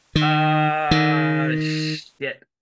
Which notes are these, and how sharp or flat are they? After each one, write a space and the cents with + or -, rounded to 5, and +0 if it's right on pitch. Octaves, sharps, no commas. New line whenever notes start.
D#3 -30
D#3 +0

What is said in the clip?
Uh shit.